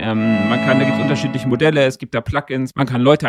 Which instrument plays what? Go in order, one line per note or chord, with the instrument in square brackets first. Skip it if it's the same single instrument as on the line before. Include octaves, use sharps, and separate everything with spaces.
[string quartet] A2 E3 C#4 E5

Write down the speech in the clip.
Ähm, man kann, da gibt es unterschiedliche Modelle, es gibt da Plugins, man kann Leute